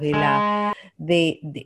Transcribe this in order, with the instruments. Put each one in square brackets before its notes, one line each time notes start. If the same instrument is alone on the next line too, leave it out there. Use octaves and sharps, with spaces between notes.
[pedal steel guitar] G#3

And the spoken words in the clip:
de, la, de,